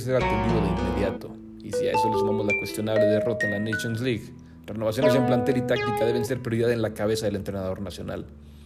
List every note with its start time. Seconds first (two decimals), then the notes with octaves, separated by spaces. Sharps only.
0.21 B1 A#2 F#3 C#5
0.49 E3 A3
0.77 G#2 B3
1.73 B4
1.94 A5
2.14 G4
2.50 D7
2.96 D#5
3.41 A#6
3.73 F#6
5.02 B3 A4 D#5 B5
5.76 G#4